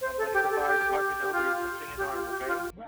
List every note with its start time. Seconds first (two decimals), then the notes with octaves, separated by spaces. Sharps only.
0.01 C5
0.18 A4
0.33 G4
0.50 A4
0.67 G4
1.22 G4
1.33 F4
1.97 G4
2.13 F4
2.30 G4
2.47 F4